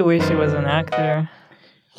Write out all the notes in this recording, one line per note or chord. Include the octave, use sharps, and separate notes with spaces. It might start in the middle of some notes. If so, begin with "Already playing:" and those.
F#2 D#3 B4 C5 F6 A6
B4 D#5 F#5